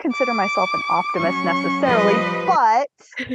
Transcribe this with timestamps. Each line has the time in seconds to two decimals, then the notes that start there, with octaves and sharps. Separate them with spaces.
0.12 D6
1.17 F#3 C#4 C#6
1.85 F3 G3 B4 D#5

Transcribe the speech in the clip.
consider myself an optimist necessarily, but